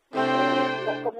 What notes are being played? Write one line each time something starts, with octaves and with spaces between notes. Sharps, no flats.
A2 C3 A3 C4 D4 C5 G5